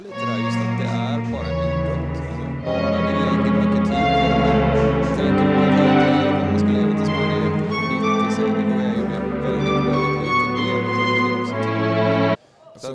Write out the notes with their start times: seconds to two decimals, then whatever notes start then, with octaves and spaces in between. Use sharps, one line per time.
0.11 A#2 F#3 A#3 C#5
1.37 D#2 C#3 E3 C#5
2.64 F2 C3 E3 G#3 C#4 D#5
3.90 C#2 C3 E3 A3 C#4 F5
5.17 G2 D3 G3 C4
5.81 F#5
6.44 F#2 D#3 G#3
7.07 C6
7.71 G#2 E3 A3 C4 C#6
8.02 D6
8.97 D2 D3 G3 B3
9.60 D6
9.92 C#6
10.23 A2 F#3 B3 C#6
10.55 C6
10.87 C6
11.51 A2 F3 A3 C#4 E4